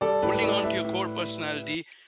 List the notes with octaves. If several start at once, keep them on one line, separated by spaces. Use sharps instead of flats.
G3 A4 D5
A2 G4 B4
B4
A2 A4 D5
A2 B4 E5
A2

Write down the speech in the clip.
holding on to your core personality,